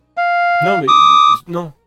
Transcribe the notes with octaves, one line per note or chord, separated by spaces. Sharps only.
F5
D6 D#6